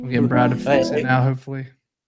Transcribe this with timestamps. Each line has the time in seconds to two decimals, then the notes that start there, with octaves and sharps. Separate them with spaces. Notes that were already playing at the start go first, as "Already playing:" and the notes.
Already playing: B3
0.13 F3
0.33 G#3 D4
0.53 B3
0.73 B3 E4
0.93 B3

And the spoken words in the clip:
I'm getting Brad to fix it now, hopefully.